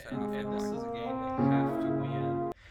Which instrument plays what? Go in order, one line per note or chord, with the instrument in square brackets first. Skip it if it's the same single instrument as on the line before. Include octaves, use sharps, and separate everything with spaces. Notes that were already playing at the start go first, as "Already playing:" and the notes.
[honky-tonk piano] C3 [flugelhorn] G#3
[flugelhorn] G#3
A#3
C4
[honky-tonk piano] A#2 C#3 [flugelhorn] C#4
[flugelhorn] E4
F4